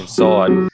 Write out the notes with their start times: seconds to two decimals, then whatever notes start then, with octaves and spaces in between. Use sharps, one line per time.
0.18 F#3
0.48 F#3